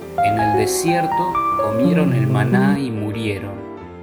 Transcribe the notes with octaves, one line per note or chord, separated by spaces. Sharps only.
F5
G#5
F#4
G5
A#5
D6
C#5
F3
C3
C3
G3